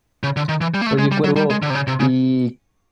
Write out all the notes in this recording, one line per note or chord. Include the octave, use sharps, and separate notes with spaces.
C#3
D3
D#3
E3
G3
A#3
A3
G#3
G3
F#3
G3
G#3
D3
C3
C#3
C3
C#3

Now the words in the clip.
Oye, Cuervo, y